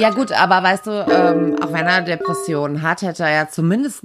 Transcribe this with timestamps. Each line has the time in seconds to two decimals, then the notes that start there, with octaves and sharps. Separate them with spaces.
0.04 D#6
1.07 D4 D#4 A4 B4 E5
1.82 F5
2.20 G4 C#6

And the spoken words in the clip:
Ja gut, aber weißt du, ähm, auch wenn er Depressionen hat, hätte er ja zumindest